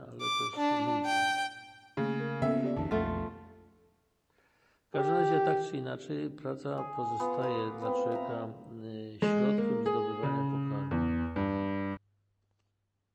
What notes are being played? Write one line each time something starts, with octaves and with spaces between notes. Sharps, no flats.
D6
D4
G5
C#3 A3 A#3 G#4
A#4
C#3 A#3 B3 C#4 A4 E5
G4 D5
A#1 F2 D#3 A5
B1 F2 A3 F4 A4 F#5
G4
G#4
B3 F4
B3 F4 A#4
D6
B3 C4
E5 A#5
G#3
A#3
G#4
C#3
E2
G2